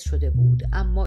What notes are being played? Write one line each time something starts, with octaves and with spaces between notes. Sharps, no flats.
D2
B2
A1